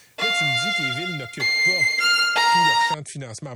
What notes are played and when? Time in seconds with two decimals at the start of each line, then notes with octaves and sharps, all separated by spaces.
0.19 F5
1.40 C7
2.01 F6
2.35 A#5